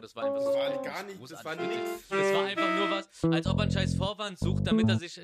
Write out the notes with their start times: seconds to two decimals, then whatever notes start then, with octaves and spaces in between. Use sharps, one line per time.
0.22 C#4
0.46 C#5
0.66 C4
1.58 G3 A3 F4
2.12 G3
2.57 D#4 E4
3.24 E3
3.46 F1
4.42 G1
4.71 A3
4.84 A2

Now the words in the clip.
das war einfach Das so. war gar nicht- das war witzig. nix Das war witzig. einfach nur was, als ob er einen scheiß Vorwand sucht, damit er sich,